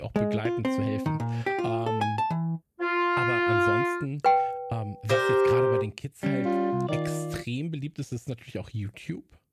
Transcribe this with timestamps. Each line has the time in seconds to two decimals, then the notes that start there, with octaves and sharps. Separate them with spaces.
0.16 G#3
0.45 F4
0.65 C4
1.06 D#3
1.20 A#2
1.46 G4
1.59 F4
1.86 A4
2.01 G#5
2.18 A5
2.30 E3
2.81 F4
4.25 B4 G5
5.09 G4 A#4 C5
6.23 G3 C#4
6.45 F4
6.73 C2
6.89 D#3 F4 D5